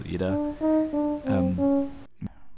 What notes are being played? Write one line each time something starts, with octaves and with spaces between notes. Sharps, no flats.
D4
D#4
D4
C4
C#4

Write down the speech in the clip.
jeder. Ähm,